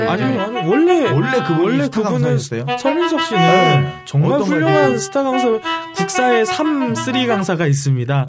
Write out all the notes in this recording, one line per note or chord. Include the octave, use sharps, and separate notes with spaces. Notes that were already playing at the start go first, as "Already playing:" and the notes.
C4
E4
F#4
G4
F#4
E4
C4
B3
D#4
E4
E4
F#4
G4
F#4
E4
G4
F#4
F#4
F#4
E4
D#4
E4
F#4
G4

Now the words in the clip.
네. 아니 아니 원래 원래 그분이 원래 스타 강사였어요. 설민석 씨는 네. 정말 훌륭한 스타 강사 국사의 3, 음. 3 강사가 있습니다.